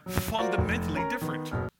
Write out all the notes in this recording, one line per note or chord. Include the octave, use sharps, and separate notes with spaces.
F#3
F4 F#4 A#4 C5 D5
F1
C#4 A#4 A#5
D#3 B3
F#1 B2 F6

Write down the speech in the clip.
fundamentally different.